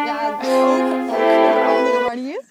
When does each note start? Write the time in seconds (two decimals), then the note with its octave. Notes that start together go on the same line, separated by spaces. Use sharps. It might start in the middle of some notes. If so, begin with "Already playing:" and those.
Already playing: D4
0.40 C4 F4 G#4
1.10 A3 C4 E4 G4
1.45 B4